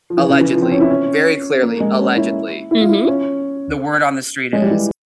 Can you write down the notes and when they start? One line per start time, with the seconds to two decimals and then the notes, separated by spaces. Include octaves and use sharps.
0.10 F3
0.17 E3
0.29 C#3
0.41 E3
0.53 F3
0.62 C4
0.71 C#4
0.80 E4
0.90 C#4
1.62 A#3
1.80 G#3
1.99 C#4
2.17 E4
2.71 E4
2.81 F4
2.89 E4
3.08 C#4
4.53 G#3
4.62 G3
4.71 E3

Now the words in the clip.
Allegedly. Very clearly, allegedly. Mm-hmm. The word on the street is